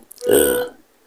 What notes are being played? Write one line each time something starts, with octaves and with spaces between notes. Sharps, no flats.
B4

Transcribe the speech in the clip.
äh,